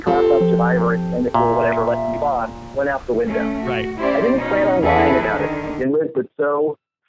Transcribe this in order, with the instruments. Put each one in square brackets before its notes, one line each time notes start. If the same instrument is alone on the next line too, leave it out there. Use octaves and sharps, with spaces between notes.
[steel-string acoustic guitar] C4 G4 A4 [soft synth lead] F4
[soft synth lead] F3
[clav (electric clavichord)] A#2 [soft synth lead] E5
[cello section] A3 C#4
F#4
C#4 E4 G4 C5 D5
B2 C#4 D#4
E2 E4 G#4 A4 B4
D3 D#3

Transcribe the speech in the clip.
class up survivor, it's kind of cool, whatever, let's move on, went out the window. Right. I didn't plan on lying about it to begin with, but so